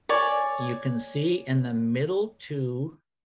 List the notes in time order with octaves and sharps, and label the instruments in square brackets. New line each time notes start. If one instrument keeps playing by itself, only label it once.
[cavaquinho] C#5 D5 G#5